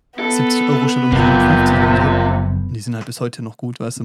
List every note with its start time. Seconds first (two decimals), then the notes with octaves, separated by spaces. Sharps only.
0.19 B3 A4
1.12 F#1 F2 C3 A#3 F4